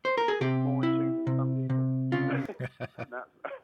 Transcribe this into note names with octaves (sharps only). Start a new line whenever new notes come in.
C5
A#4
G#4
C3 G4
E4
C3
C3
C#3 F4